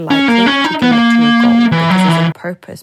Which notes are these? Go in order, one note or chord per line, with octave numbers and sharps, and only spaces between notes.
C#4
A#3
C#4
D#4
B3
A#3
E3
F#3
E3